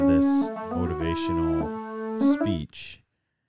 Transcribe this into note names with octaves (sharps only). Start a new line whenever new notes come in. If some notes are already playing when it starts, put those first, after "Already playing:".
Already playing: C#4
A3
A3
B3
F#4
E4
A3
C#4
D4
E4